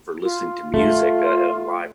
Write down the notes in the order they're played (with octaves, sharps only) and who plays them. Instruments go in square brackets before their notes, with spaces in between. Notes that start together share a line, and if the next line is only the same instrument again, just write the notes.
[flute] F4
[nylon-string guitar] A3 [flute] F4